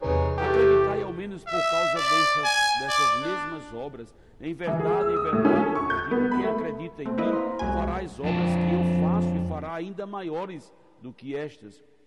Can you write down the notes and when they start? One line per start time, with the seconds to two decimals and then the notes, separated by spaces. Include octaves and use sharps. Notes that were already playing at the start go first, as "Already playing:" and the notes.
0.02 E2 C3 D#4 G#4 B4 C#5
0.38 E3 A3 G4
1.47 E5
1.95 D5
2.44 G#5
2.88 D5
3.22 D4
4.67 E3
4.79 G#4
5.01 E6
5.16 D#6
5.33 A2
5.45 C#4
5.61 A4
5.75 C#6
5.90 G6
6.11 B3
6.31 B5
6.43 A3
7.06 A3 C4
7.18 A#3 E4 B4 D#5
7.33 F5 A#5 C6
7.59 C2 F#2 F#3 G#3 G#5
8.23 F2 F3 D4